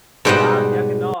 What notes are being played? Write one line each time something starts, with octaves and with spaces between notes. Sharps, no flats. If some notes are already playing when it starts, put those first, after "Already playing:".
G#2 B2 G3 C5 D#5 F#5